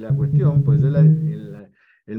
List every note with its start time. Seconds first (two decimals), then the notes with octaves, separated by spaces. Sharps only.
0.10 C#3
0.21 C#3
0.33 D3
0.44 D3
0.56 C#3
0.68 C#3
0.74 D3
0.79 C#3
0.96 D#3